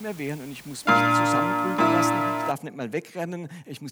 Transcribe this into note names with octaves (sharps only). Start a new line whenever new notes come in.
A#2 D4 F5
A#2 E4